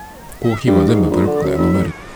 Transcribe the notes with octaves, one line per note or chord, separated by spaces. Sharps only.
G2
G#2
A#1
D3
F#2
F#1
A1